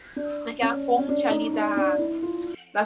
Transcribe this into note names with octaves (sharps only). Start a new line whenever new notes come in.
D4
C#4
C#4
D4
D#4
D#4
D4
E4
F4